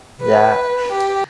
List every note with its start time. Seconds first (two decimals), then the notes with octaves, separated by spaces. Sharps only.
0.21 B4
0.91 G4